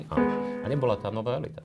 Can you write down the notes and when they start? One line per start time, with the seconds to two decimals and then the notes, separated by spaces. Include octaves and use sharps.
0.17 G#3 B3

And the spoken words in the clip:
Áno. A nebola tá nová elita.